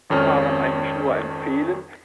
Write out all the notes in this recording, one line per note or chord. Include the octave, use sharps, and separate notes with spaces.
G#1 F2 C#4 F6